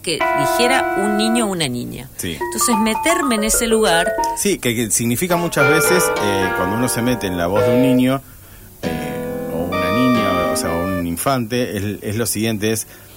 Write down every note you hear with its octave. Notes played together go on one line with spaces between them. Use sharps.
E4 F4 E5 F#5 B5
F4
D6
A5
A5
C#6
D#6
C#5
B4
A4
C5
E5
E4
G#3
F#3 D4 A4 B4 F6 D7
D#3 D4 G#4 B4
G3 F4 A#4
A#3 G#6
D#3 A4 B4 D#5
E3 G#3 B3
C4
A#4 D#5 D6
A#3 C4 D#4 G4
D5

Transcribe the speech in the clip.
que dijera un niño o una niña. Sí. Entonces, meterme en ese lugar, Sí, que, que significa muchas veces eh, cuando uno se mete en la voz de un niño eh, o una niña, o, o sea, un infante, es, es lo siguiente, es